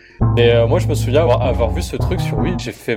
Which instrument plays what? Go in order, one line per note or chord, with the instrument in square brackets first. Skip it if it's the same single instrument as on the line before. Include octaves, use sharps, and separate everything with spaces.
[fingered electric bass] B1 A2 C3 B3
B1 F2 C#4
B1 F2 B2
B2 D#3
G1 B2 A#3 B3